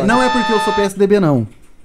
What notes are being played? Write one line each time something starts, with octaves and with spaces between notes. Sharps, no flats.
D#5 A5